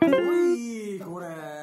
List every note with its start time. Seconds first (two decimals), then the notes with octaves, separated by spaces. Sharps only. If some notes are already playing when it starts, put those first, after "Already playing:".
0.02 E4
0.07 C#4
0.13 C5
0.18 F4